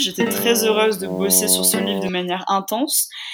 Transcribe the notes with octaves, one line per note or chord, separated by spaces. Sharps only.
A#3
G2 A3
F#2
G2 A3